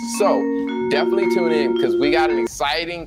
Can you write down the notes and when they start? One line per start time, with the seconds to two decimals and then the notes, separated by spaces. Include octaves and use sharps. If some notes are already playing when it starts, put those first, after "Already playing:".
Already playing: A#3
0.14 C#4
0.27 A#4
0.41 A#3
0.68 A#3 F#4
0.95 F4
1.22 A#3
1.49 F4
1.76 F4
2.03 F4
2.30 A#3 A4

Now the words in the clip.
So definitely tune in because we got an exciting